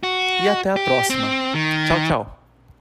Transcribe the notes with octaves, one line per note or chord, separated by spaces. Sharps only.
F#4
G4
C4
D#3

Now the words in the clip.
e até a próxima. Tchau, tchau.